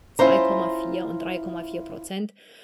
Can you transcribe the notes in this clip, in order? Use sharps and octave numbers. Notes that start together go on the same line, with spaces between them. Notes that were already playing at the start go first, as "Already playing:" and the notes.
C#4 E4 F4 C5 A#5